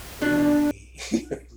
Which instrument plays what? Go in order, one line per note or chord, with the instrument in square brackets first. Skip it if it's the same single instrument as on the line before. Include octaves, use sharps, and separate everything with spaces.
[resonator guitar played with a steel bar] B2 D4